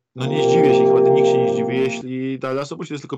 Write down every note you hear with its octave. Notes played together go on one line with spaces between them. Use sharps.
C3 F3 A#3 F4 G4